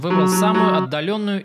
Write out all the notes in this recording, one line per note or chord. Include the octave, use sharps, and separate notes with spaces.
F#3
F#3
F#3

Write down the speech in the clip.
выбрал самую отдаленную